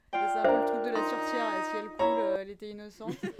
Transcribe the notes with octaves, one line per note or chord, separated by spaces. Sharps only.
F4 D5 G5
D4 A#4 C5 E5
D#4 C6
E4 C#5 A#5